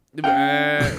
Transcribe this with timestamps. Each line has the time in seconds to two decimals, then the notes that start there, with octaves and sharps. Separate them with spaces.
0.24 C#4 F5 G5